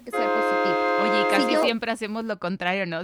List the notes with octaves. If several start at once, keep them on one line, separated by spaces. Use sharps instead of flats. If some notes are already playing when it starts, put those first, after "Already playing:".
D#4 F4 G#4 C5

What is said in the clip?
que sea positiva. Oye, y casi siempre hacemos lo contrario, ¿no?